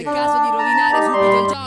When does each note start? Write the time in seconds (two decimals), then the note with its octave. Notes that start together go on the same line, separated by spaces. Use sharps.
0.06 D4
0.59 A5 A#5
0.93 D#4 G4
1.13 G3 C6